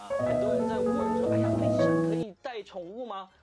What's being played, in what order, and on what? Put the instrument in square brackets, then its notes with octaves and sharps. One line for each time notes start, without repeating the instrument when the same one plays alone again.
[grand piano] C#5
B2 D#5
E5
D#5
F#1 B4
A4
F#1 B4
G#4
F#1 A4
B4
A2 D#5
E5
B1
D#5
E3 C#5